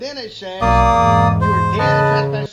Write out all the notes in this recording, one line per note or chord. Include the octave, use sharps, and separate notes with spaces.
B1 A#3 D5 D#6
E2 G#2
C5
C#3 B4 D#5 A5